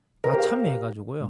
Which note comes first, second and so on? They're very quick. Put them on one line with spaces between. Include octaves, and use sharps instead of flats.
A#4 C5 G4 F5